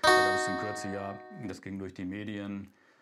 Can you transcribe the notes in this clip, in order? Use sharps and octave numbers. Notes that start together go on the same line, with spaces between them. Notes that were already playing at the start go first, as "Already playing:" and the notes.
D#4 F#4